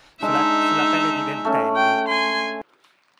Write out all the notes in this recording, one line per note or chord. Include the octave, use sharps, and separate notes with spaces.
G#3 D4 D#4 E5
A3 C#4
G5
G#5 C6